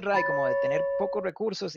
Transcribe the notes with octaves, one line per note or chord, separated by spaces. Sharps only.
C#5 B5 A6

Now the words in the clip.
ray, como de tener pocos recursos